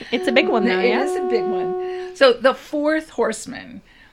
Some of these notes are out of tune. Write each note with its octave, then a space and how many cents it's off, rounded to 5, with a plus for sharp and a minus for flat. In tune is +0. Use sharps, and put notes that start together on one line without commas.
F#4 -15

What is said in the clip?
it's a big one though. It yeah. is a big one. So the fourth horseman